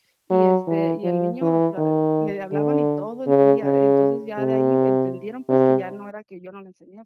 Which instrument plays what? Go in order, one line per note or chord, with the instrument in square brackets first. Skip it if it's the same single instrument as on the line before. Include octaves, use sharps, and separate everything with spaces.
[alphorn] F#3
E3
F3
E3
D#3
D3
C#3
C#3
C3
C3